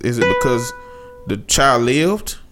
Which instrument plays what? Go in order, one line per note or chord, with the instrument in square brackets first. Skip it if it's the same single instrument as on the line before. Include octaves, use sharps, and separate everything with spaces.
[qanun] B4